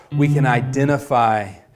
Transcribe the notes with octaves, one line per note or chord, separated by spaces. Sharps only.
D3
C3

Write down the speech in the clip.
we can identify